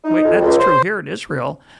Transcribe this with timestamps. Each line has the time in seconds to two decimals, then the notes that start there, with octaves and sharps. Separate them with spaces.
0.04 D#4
0.25 F2
0.42 C#2
0.59 C5